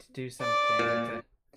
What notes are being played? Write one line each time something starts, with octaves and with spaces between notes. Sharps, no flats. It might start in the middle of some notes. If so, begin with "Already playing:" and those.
D5
A#2